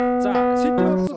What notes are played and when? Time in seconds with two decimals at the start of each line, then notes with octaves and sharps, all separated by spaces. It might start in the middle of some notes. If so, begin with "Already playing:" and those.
Already playing: B3
0.35 B3
0.78 F#3